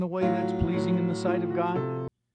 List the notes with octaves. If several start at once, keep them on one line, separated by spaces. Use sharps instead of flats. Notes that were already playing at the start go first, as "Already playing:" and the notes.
A2 F#3 F4
A2 F#3
A2 F3 F4
F#4
C3 F3 A4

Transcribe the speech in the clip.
the way that's pleasing in the sight of God?